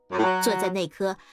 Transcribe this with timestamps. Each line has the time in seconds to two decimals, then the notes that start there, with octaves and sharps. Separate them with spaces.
0.11 F#2
0.16 A2
0.22 F#3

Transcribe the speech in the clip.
坐在那棵